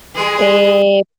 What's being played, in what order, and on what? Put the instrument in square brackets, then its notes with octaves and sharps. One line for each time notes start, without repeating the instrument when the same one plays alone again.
[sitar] E3 G3 G#3 [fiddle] G#4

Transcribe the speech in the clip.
eh,